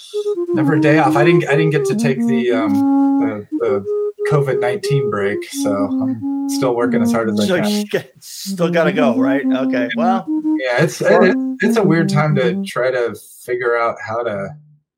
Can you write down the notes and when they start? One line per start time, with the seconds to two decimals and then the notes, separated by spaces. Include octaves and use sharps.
0.14 G#4
0.24 G#4
0.36 F4
0.47 F4
0.56 D#4
0.64 C#4
0.73 D#4
1.05 D#4
1.15 F4
1.48 G#4
1.74 G#4
1.82 G4
1.93 G#3
1.99 A#3
2.16 A#3
2.50 C4
2.60 D#4
2.67 C#4
3.52 D#4
3.60 A#4
3.68 G4
3.85 G#4
4.19 G#4
4.52 G#4
4.83 G4
4.86 G#4
5.20 G4
5.32 F4
5.54 C#4
5.78 C#4
5.88 C4
6.21 C#4
6.81 C4
6.89 A#3
7.23 G#3
7.57 G#3
8.46 G3
8.57 F3
8.82 F3
8.92 G3
8.97 C4
9.03 A#3
9.15 C4
9.25 C#4
9.42 C4
9.59 C4
9.93 A#3
10.27 D#4
10.43 D#4
11.19 A#3
11.28 C4
11.62 A#3
11.79 G3
11.96 G3
12.29 G3
12.41 F3
12.52 G3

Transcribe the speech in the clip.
never a day off i didn't i didn't get to take the um the, the covid-19 break so i'm still working as hard as i So can still got to go, right? Okay. Well, yeah it's it, it's a weird time to try to figure out how to